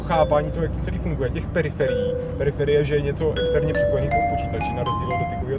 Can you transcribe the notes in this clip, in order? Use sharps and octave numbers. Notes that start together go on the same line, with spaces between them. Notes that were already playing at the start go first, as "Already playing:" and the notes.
C5
C5
B4
B4
D5
F5
G#5
C6
F5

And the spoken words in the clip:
chápání toho, jak to celý funguje, těch periferií. Periferie, že je něco externě připojené k tomu počítači, na rozdíl od dotykového